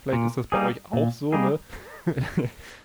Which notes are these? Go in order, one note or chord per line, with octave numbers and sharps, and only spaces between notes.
A#2
G3 A#3 D#4 G#4
A#2
G3 A#3 D#4 G#4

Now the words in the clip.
Vielleicht ist das bei euch auch so, ne?